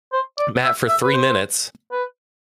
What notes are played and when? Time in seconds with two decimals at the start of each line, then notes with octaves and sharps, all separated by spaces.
0.12 C5
0.38 D5
0.64 E5
0.88 E5
1.03 B4
1.14 C5
1.92 B4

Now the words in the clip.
Matt, for three minutes.